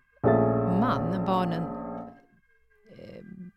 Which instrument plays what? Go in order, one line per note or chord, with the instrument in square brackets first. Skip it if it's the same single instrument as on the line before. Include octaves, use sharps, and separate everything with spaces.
[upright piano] A#1 A3 C#4 G#4 E5 A6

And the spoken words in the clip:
man, barnen, eh,